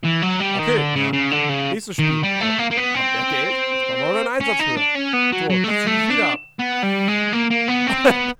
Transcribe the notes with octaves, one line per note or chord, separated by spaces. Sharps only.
E3
F#3
G3
D#3
D3
C#3
C#3
D3
C#3
D#3
G3
A3
A#3
A#3
B3
C4
C#4
D#4
D4
C#4
B3
F#3
F#3
A3
G#3
A3
D4
B3
G3
G#3
A#3
A#3
B3
C4
B3